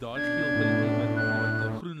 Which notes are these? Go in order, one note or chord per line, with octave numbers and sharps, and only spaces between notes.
B2 C#4 D4 G#6
A2
F#6